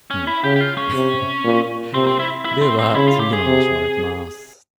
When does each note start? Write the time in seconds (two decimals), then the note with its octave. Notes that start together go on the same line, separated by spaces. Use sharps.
0.11 C#4
0.27 E4
0.44 C#3 G4
0.56 G4
0.61 F4
0.77 C#4
0.94 C3
1.44 A#2
1.94 C3 C4
2.07 C4
2.19 E4
2.45 E4
2.61 C4
2.79 C4
2.95 C#3 E4
3.07 F4
3.20 G4
3.33 G#4
3.46 C3